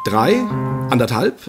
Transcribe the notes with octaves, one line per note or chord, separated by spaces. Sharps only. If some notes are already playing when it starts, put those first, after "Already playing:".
Already playing: C6
G#3
G#3
C3
C3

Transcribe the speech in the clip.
Drei? Anderthalb?